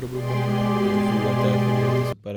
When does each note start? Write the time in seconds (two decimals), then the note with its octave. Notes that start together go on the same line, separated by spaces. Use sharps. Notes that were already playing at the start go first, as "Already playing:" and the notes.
0.11 B2 G#3 G4 G#4 D5 C6